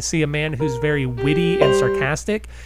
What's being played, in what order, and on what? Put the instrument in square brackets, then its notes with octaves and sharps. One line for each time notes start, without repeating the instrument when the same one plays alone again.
[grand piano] A#4
[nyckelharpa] G4
[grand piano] G3 C5 F7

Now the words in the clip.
see a man who's very witty and sarcastic,